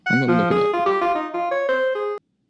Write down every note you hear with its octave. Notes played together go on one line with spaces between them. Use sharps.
F#5
F3
G#4
F4
G4
F4
D#4
F4
C#5
C5
G#4